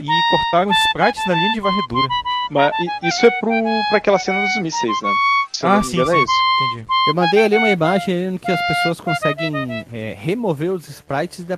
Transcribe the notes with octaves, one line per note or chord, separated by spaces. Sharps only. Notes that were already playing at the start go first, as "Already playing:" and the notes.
A#5
A5
G#5
A5
A5
C6
C6
B5
B5
A#5
A5
G#5
G5
F5
F#5
G5
G#5
F#5
F#5
A#5
C6
C#6
D6
D6
C#6
C6
C6
G#5
G5
F#5
F5
F5
F5
D#5
E5
D#5
E5